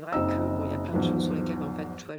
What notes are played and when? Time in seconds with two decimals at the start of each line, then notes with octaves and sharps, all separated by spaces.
0.12 F#1 C4 D#4 E6
0.93 E2 G#2 F3 F#3